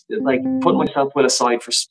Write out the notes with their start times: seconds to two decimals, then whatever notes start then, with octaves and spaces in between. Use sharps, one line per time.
0.20 C4
0.45 C4
0.71 G3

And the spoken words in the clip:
like put myself well aside for